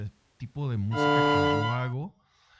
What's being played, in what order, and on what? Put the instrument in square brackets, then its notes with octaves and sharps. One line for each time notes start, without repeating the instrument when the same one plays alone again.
[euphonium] D3 [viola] F5 B5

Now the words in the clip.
tipo de música que yo hago